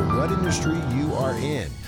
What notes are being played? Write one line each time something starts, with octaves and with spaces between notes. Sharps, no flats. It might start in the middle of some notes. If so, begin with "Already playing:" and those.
Already playing: E1 D2 C3 E3 E6
D6
E6
F1 F2 D3 G6
F6
G2 F3 A3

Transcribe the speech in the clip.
what industry you are in.